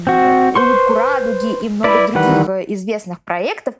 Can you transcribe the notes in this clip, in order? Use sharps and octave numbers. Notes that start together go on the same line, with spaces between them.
C4 F#4
B4 C5 C6 C#6
E4 B4 D5
D#3 E3 G3 B4 F#5